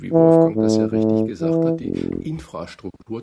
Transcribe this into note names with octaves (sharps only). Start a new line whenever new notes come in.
E3
A2
A2
E3
F1